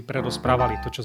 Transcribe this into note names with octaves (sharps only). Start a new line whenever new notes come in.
D2 F3
E2 B2 D#3 B3
C2 G5 A5 D#6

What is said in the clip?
prerozprávali to, čo